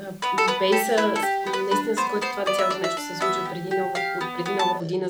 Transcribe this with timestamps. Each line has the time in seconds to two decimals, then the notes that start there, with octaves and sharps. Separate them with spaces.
0.22 B3 B4
0.38 A4
0.48 B3 B4
0.72 G4 A4
0.97 E4 B4
1.16 A4
1.23 G4
1.47 B3
1.53 B4
1.71 D4 B4
1.97 B3 C5
2.21 B3 C5
2.46 B3 D5
2.59 E5
2.70 D4 D5
2.84 E5
2.97 D4
3.21 B3 E5
3.45 G4
3.71 G4
3.95 G4 F5
4.21 B3
4.46 B3
4.59 A5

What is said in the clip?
бейса, наистина с който това цялото нещо се случи от преди нова, от преди нова година.